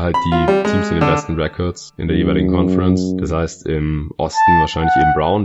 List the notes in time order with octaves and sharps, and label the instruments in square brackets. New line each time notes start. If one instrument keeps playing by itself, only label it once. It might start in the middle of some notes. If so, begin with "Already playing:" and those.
[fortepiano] B5
F4
G3
G#3
D3
[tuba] F#2
[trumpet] A5
F#5